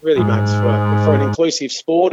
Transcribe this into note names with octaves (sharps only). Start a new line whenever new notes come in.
G#2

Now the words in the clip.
really makes for for an inclusive sport.